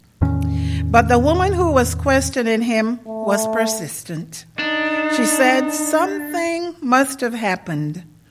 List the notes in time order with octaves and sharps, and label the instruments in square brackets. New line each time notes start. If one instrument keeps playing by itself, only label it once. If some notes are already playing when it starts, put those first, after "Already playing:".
[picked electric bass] E2 A2 D#3 C#4
[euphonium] A3
[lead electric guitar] D4 [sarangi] D#4